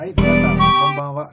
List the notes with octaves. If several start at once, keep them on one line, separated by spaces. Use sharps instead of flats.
E1 G3 B3 D5
G4 C#6